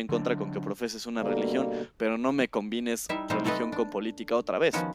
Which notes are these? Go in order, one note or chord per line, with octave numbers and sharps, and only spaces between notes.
D3 F#3 D4
B2 D3 G3 A#3
G3 D#4 E4 E5
C3 F#3 G3 D#4 C5
A3 C4 A4 B4 D#5
D4
D#3 F3 B3 C#4 F#4 G4